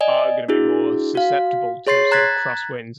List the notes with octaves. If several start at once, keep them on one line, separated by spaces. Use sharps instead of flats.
D5 D#5 G#5
D4 E4 F#4 G#4
F#4 F5
G#4 C#5 C6 A6 C7
A#5 F#6 G#6 A6 B6